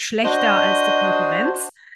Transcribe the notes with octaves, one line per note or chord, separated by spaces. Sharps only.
D4 F#4 C5 D#5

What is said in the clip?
schlechter als die Konkurrenz.